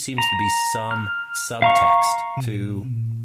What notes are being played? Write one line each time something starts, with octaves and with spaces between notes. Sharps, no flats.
A#5
F6
F5 A#5 C#6